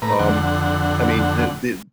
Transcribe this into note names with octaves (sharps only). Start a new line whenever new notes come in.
A2 B4 A#5
F2 D3 F#5